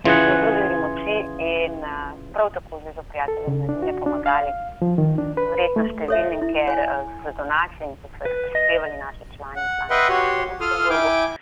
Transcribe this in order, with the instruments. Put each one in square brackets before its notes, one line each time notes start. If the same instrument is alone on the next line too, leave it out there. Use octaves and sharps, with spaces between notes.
[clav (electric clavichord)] C#3 E3 [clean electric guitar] F4 G#4 F#5
[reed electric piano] A4
C#3
D4
F#4
D4
F5
F3
D#3
D4
B4
A3
[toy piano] A4 C#5 E5
E4
C#5 G#5
[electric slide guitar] B4
D#5
[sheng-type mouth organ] F#5
B4 D#5 E5 F#5 G5 C6
F#4 G4 C#5 C6
F4 A4 F5 C6 D#6 F6
E4 G5 G#5 D6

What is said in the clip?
smo združili moči in uh, prav tako Zvezo prijateljev Mladine pomagali verjetno številnim, ker uh, z donacijami, ki so jih prispevali naši člani in člani društva v Luksemburgu,